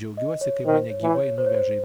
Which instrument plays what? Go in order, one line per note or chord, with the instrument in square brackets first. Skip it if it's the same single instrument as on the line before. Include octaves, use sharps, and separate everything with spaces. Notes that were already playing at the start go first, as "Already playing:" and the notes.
[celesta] D#5
C#5
[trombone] D#3 [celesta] C5
[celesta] C#5
[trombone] E3
[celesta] C#5
C5
C#5
C5